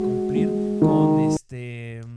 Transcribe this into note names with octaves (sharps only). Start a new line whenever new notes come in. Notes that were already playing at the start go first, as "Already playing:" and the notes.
Already playing: G#3 F#4
G#3
D#3